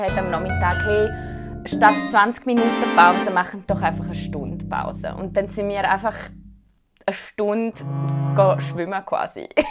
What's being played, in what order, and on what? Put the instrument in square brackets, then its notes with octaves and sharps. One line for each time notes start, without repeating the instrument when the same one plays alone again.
[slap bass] D#1 D2 A3 [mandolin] B3 E5
[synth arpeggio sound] F2 [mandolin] F#5
[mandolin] F4 F#5 F#6
[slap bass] F#3 G#3 [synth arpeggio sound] D4
[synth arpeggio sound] C#4 [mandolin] D#5 F5 C6
[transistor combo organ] A3 A#3 C4 D4 G4
[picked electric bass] G#1 G2 E3 G3
[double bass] C#3 E3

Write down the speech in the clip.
hat am Nachmittag, hey, statt 20 Minuten Pause, machen doch einfach eine Stunde Pause. Und dann sind wir einfach eine Stunde schwimmen quasi